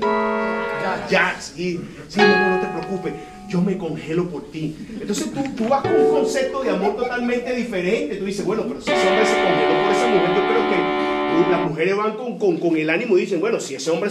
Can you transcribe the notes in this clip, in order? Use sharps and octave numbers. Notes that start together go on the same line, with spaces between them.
A3 G#4 A#4 C#5 E5 B5
F#4 G#4 G#5
F#4 G4 A4
D4 F#4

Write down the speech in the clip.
Jack, sí, sí, mi amor, no te preocupes, yo me congelo por ti. Entonces tú, tú vas con un concepto de amor totalmente diferente. Tú dices, bueno, pero si ese hombre se congeló por esa mujer, yo creo que uh, las mujeres van con, con- con el ánimo y dicen, bueno, si ese hombre